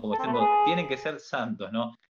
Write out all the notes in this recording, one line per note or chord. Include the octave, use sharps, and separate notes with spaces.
A4
C4
A3
B4
G#4